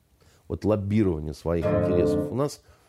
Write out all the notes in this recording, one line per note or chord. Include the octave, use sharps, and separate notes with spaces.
F2 G#2 D3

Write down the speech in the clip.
вот лоббирование своих интересов. У нас